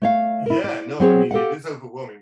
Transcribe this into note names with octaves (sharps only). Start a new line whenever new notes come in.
A3 C#5 F5
E4 A#4
D5
F#3 C4 G#4 C#5
G4 A4 F5 F#5